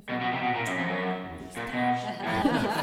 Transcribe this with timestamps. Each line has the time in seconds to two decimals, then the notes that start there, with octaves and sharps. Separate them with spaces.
0.10 B2
0.21 B2
0.33 C3
0.43 B2
0.55 A#2
0.67 F#2
0.78 F2
0.88 F#2
1.57 A#2
1.73 B2
2.23 A2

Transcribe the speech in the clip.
faire des, oui. des stages, des